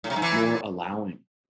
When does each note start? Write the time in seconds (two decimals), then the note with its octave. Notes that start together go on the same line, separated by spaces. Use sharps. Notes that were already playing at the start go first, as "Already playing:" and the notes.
0.04 A2
0.10 C3
0.16 G#2
0.22 E3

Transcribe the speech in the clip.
more allowing